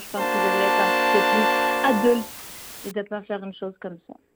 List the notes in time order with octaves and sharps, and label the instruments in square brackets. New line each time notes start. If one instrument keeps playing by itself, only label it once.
[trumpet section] A#3 D4 F#4 C5 A5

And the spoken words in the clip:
Je pense qu'il devrait être un petit peu plus adulte et de pas faire une chose comme ça.